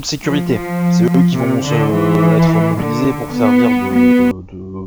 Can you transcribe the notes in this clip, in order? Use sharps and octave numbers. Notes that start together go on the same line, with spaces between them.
F3
F3
F3
C3
D3
E3
D3
B3
B3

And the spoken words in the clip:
de sécurité. C'est eux qui vont se être mobilisés pour servir de, de,